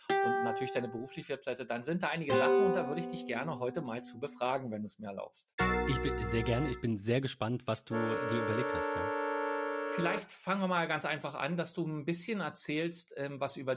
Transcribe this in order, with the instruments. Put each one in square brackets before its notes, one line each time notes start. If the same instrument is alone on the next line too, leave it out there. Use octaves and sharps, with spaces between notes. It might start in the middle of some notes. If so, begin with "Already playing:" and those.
[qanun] G4
[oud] B3 G4 C5
[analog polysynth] B1 F#4 A#4 E6 A6 C7
[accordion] D4 A4 A#4 C#5